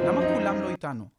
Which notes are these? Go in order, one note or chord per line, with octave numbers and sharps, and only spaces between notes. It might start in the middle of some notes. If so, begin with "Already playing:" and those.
Already playing: F#2 F3 C4 D#4
D#4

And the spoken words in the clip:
למה כולם לא איתנו?